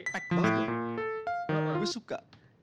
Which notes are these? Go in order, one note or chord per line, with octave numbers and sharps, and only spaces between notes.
B6
F3
A2
A#2
A4
F5
D#3
F4